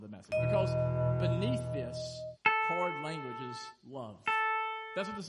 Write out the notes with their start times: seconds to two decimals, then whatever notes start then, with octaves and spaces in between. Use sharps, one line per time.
0.32 E2 B2 D#5
2.46 A4
4.28 A4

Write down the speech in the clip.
the message because beneath this hard language is love. That's what this